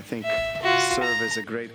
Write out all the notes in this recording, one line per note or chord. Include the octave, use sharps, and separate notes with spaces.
E5
F4 F#4
A#5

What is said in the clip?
think serve as a great